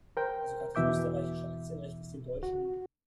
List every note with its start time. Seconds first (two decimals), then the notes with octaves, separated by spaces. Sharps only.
0.17 A#4 C5 G5
0.75 E2 B2 E3 E5 D6 G6
2.43 F#4